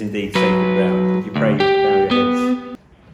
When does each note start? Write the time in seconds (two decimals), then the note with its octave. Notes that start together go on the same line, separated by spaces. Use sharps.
0.35 F#3 B4
1.36 D2
1.60 G4
2.11 B3